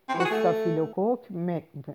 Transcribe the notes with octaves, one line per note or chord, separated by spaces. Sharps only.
C4
E3
F#4
G#4
A3